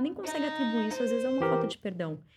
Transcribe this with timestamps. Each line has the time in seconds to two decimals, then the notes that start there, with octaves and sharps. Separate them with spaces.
0.25 D#4
0.93 C5
1.40 E3 G4 A#4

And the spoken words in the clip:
nem consegue atribuir isso, às vezes é uma falta de perdão.